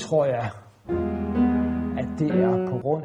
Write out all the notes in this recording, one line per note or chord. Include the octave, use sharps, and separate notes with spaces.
E2 G3 G#3 F4
B3
F#3 F#4